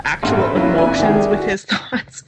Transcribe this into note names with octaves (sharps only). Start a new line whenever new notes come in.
A1 E2 G2
A4 B4
F#3 B3 C#4 E4 F4
F2 B3 D4 E4 G#5
D#3 A3 D4 G4 G#4
F#4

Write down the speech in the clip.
actual emotions with his thoughts.